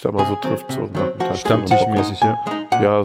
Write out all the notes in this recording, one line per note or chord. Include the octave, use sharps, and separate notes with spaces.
C3 G#4
D#3 F#3 C4
C3
D#3 F#3 C4
F3 F#4
G#3 D#4 G#4
F3 F#5
G#3 D#4
A#2 G#5
G#3 D#4
A#2 F#5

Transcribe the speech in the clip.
da mal so trifft, so nachmittags. Stammtischmäßig, ja. Ja,